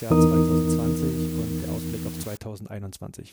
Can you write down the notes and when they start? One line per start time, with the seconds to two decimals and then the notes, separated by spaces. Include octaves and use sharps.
0.10 E2 E3 B3 D#4 A#4 D#6